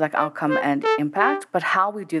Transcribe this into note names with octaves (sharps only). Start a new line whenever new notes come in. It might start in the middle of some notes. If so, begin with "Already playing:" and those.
D5
C5
A4
G4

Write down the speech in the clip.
like outcome and impact, but how we do